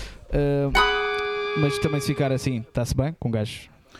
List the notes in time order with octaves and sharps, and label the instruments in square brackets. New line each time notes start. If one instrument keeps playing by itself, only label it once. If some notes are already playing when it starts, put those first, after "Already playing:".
[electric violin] G#4 D6 [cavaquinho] F#5 B5 D#6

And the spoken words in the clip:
Uh, mas também se ficar assim, está-se bem com gajos.